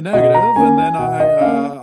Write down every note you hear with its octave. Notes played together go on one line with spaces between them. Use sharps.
B2 D#5
A#5
A#3 C#4 G#5
G#5
B2 F#5
D#5
A#3 C#4 F5